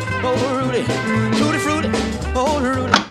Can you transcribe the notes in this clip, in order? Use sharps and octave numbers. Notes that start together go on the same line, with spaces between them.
D#4
B3
A3
G4
A3